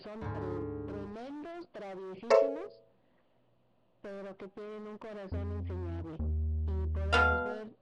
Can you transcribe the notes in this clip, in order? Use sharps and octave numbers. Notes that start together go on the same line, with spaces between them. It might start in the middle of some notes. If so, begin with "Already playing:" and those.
D2 G#2
A4 A#4 C5 C#5 E5
F2
D#2
B2 B3 F5